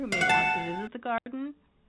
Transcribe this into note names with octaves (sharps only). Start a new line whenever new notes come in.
F5
F#5
A5